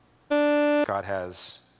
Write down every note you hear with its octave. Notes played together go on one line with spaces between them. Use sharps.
D4